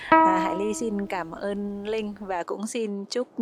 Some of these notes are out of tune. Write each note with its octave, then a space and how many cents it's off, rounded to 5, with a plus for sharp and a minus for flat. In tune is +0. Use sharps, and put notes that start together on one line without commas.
E4 -45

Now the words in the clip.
À, Hải Ly xin cảm ơn Linh và cũng xin chúc